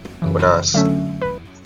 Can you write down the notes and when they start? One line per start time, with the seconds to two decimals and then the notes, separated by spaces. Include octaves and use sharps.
0.22 F#2 C#3 E3
0.74 D3 F#3 A3 C#4 E5
1.22 B4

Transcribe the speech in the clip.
Buenas.